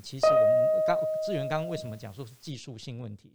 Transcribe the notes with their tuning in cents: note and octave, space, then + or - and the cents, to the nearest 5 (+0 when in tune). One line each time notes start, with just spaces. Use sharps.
D#5 +15